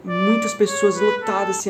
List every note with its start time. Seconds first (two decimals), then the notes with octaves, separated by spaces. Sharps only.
0.10 D5
0.67 C#5
0.95 B4
1.24 A4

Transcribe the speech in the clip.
muitas pessoas lotadas, assim,